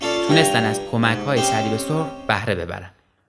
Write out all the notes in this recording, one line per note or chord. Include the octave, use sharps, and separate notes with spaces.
C#4 F4 A4 D5
G2 G5 G#5 A#5
G#2
C4 C#4 G4 D#5